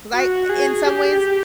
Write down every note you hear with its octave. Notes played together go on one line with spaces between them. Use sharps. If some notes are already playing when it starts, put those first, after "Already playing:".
F#4
G#4
G4